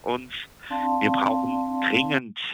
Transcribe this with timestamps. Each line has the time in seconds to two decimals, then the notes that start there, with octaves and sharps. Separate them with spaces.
0.70 C4 D4 D5 F5 A5 C6